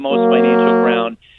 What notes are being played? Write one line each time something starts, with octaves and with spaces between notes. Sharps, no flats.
F#3 A#3